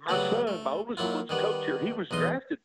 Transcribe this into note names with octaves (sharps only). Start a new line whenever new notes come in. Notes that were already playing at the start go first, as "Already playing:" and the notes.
C#3 F#3 G3 A3 B3
A3
F#3 A#3 E4 F4
D#3 G3 B3
B1 E2 D#5 C6